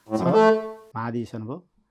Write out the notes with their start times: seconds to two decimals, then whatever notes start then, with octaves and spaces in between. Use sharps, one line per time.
0.09 A2
0.16 F#2
0.24 F3
0.32 A3